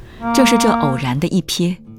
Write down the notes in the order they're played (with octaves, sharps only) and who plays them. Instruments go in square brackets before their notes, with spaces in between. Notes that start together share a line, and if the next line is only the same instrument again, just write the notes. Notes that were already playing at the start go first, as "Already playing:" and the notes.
[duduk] A#3